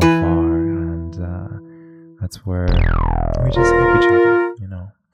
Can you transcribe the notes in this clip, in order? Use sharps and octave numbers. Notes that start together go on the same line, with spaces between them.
E3 B4
E1
F4 A#4